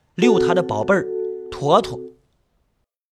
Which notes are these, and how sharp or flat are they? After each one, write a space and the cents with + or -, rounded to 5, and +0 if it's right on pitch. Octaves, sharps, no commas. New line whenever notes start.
C4 -20 F#4 +0 A4 +0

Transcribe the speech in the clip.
遛他的宝贝儿坨坨。